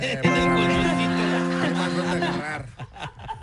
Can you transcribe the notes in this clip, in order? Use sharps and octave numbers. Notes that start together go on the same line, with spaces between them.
F3 C4 F4 C5